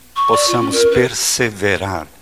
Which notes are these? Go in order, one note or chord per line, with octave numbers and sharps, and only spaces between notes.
C#6
D5
F4
C#4
A#4
B4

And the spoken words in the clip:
possamos perseverar,